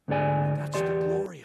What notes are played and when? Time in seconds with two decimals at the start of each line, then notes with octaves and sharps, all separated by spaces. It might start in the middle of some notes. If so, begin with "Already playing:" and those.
0.08 D2 G#2 D3 G#4 D5 G#5
0.74 E2 G4 D5 C6